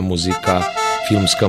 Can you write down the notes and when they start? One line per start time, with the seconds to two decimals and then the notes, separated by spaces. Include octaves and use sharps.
0.15 F5
0.30 A4
0.46 A4 E5
0.60 G4
0.76 A4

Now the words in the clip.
muzika, filmska